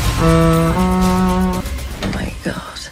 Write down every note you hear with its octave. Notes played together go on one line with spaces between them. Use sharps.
E3
F#3